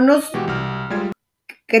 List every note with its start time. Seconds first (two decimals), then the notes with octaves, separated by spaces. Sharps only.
0.15 D#5
0.34 B2 E3 G#3 F#4 G4
0.48 C2 F6
0.90 G3 G#3 F4 G#6